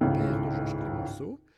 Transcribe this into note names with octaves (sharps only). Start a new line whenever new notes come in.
G#1 C#2 A2 C#3